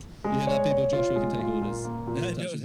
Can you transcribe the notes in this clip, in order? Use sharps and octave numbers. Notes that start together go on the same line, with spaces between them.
G#3
C#5
C#5
F4
G#3
F4
A#2
A#3
A#2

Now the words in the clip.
You hear that, people? Joshua can take orders. Get in touch with.